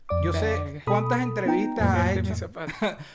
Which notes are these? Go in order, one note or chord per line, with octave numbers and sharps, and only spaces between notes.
F2 D5 D6
B2 A4 B5 D#6
B3 D#4 G5 A#5
F2 A2 A#3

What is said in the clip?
yo sé cuántas entrevistas has hecho.